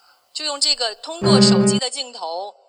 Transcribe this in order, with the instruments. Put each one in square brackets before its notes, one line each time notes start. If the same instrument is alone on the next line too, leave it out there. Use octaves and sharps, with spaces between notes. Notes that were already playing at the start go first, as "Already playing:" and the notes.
[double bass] C3 G#3 [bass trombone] G3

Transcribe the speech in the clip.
就用这个通过手机的镜头